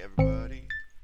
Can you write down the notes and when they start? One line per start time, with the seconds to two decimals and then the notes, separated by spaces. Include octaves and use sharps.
0.18 G#1 C4 C#7
0.70 A6